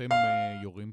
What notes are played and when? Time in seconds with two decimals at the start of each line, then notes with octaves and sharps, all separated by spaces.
0.11 F5